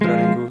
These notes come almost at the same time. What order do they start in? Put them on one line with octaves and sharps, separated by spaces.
G#3 F3 F4